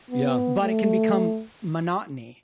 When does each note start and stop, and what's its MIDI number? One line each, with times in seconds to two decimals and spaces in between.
0.11 0.55 59
0.61 1.42 57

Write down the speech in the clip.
Yeah. but it can become monotony.